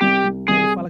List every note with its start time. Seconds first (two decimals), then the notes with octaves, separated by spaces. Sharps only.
0.01 C2 G4
0.25 C2
0.48 C2 G#4